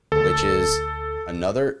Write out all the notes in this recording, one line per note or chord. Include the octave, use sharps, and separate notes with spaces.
D2 A4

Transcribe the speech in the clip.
which is another.